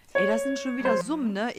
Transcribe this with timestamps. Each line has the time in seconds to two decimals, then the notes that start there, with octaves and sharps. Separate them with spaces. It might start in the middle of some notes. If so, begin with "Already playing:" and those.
0.15 C#5
0.85 C5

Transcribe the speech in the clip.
Ey, das sind schon wieder Summen, ne?